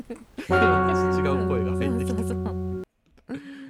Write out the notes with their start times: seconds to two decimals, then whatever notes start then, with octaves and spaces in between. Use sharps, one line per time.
0.49 F2 F#3 F#4 F6